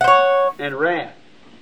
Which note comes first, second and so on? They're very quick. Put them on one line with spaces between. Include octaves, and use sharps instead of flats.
F#5 C5 C#5